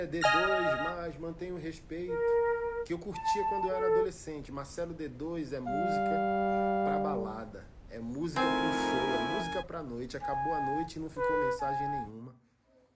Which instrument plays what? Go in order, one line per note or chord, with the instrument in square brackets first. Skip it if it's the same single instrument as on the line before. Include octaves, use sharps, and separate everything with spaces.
[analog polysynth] D#5 G#5 F6 A#6
[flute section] A#4
A5
A4
[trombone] G3 [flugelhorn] F5
[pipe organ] F3 A3 E4 [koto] C4 [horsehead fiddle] D#4 A#4 [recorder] G#5
[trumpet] G#5
B4
G#5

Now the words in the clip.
é D2, mas mantém o respeito. Que eu curtia quando eu era adolescente. Marcelo D2 é música pra balada. É música pro show, é música pra noite. Acabou a noite e não ficou mensagem nenhuma.